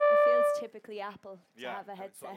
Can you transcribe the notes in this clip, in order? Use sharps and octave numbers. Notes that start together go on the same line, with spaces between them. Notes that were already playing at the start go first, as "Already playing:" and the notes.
Already playing: D5